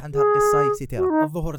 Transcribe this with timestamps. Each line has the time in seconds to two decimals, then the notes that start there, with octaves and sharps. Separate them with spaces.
0.13 G#4
0.97 F#4
1.09 D#4